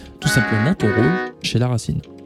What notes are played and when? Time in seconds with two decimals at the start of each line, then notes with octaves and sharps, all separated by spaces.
0.24 G#3 C#4 F#4 F#5
0.80 B3 D#4 F#4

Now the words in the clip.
tout simplement ton rôle chez La Racine?